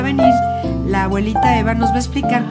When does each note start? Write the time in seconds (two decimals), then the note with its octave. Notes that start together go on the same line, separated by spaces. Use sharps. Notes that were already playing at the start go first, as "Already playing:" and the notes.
Already playing: F2 C3 G3
0.19 E5
0.23 F5
0.63 C2 A#2 F3 C4 E4
1.35 G5
1.43 D2 C3 F3 C4 A5
1.83 G5
2.23 D3 F3 A3 D4 F5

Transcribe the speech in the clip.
a venir la abuelita Eva nos va a explicar